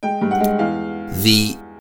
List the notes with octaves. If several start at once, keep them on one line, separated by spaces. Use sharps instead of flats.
G#3 G5
G2
F#5
G#3
E2 F5